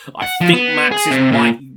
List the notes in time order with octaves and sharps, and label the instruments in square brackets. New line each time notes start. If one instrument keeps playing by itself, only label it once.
[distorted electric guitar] F#5
F3
B3
G#4
C3
A#2